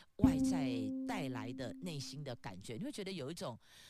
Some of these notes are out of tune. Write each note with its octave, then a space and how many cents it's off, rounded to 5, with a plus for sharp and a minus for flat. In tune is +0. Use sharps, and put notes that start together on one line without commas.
C4 +10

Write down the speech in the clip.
外在带来的内心的感觉，你会觉得有一种